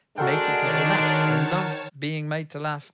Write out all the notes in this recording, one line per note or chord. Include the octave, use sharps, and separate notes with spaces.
G#3 D4 F#4 A4 A#4 C5 F#5 G5
D#3 C#5 A5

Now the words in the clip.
making people laugh. I love being made to laugh.